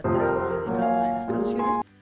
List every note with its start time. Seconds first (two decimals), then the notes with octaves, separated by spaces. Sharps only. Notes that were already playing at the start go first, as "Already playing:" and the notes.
0.04 F2 C3 F3 C5
0.20 A#4
0.36 C5
0.51 A#4
0.66 A#2 F#3 A#3
0.82 F5 G#5
1.28 A#2 G#3
1.59 G#5 C6